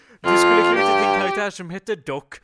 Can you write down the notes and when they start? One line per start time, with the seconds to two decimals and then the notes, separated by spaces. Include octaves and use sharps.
0.25 F2 F4
0.76 G2 G4